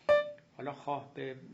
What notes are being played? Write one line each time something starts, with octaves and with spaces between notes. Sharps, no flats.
D5